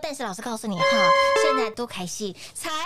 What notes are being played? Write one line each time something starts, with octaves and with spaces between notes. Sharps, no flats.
C#5 C6
A4